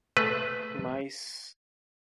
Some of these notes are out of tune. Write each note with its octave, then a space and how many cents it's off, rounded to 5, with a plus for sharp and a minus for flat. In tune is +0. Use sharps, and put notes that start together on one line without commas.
A3 +0 G#4 +0 B4 +0